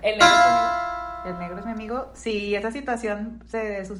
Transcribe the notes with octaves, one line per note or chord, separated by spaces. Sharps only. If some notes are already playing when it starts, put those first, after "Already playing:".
E4 F4